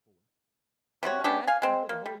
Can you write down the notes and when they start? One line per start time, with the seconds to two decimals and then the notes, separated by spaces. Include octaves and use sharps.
1.03 C3 G3 F#4 C#5
1.24 B3 C#4 D4 G4
1.47 F5 G#5
1.62 G#3 C4
1.89 A#3
2.06 G3